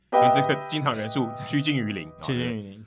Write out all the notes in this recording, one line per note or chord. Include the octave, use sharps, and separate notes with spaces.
G4 B4 D#5 E5 G5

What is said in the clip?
因为这个进场人数 趋近于零，趋近于零。